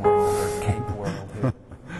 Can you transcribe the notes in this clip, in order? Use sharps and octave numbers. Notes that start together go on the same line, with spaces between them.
G#4